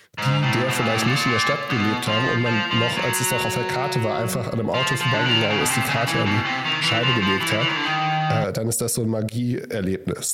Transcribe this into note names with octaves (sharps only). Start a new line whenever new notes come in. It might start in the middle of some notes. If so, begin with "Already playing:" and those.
G#2
A2
B2
A#2
A2
A#2
B2
F3
F3
F3
F#3
F3
F3
D3
D#3
C#3
B2
C3
C#3
E3
B2
C3
D#3
E3
F3
F3
E3
E3
D#3
D3
D#3